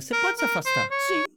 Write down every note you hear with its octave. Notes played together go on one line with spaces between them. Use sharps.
A#4
A#4
C5
C#5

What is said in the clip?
Você pode se afastar. Sim.